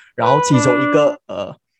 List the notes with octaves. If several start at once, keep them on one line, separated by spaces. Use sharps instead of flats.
B4
D4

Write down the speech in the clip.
然后其中一个呃，